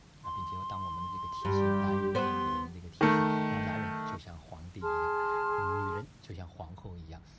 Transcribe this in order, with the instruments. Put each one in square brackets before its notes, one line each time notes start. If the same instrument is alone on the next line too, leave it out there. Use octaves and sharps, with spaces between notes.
[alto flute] C6
[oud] G2 [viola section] G4
[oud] B3 C5 [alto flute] C6
[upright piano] D#3 A3
[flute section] G#4 A5 C6 F6